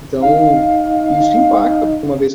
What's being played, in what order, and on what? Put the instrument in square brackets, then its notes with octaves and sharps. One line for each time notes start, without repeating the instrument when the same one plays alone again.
[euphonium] D#4 [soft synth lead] F5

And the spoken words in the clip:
Então, isso impacta, porque uma vez